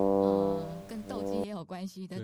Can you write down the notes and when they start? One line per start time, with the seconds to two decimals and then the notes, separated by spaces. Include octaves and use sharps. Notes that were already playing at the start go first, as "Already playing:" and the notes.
Already playing: G2
1.01 G2